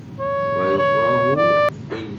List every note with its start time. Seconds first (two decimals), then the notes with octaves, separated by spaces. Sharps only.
0.19 C#5
0.78 C#5
1.36 D5